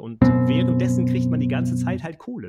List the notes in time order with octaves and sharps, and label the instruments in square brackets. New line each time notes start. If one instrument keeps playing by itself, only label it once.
[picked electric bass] F#2 B2 C4